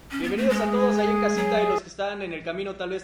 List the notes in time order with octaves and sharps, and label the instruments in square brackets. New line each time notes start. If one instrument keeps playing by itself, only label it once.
[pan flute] C#4
B3
A3
[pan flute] G#3 [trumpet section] G#4
[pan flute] F#3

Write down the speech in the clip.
Bienvenidos a todos ahí en casita y los que están en el camino tal vez